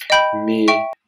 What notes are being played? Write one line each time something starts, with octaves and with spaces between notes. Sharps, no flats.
D#5 G5 B5 G6
E5 G5 C#6